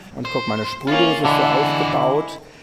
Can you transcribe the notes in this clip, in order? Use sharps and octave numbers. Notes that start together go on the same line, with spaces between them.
C5
A#3 C#4 F4
D3 E3 G#3 E4 F#4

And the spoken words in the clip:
Und guck, meine Sprühdose ist so aufgebaut.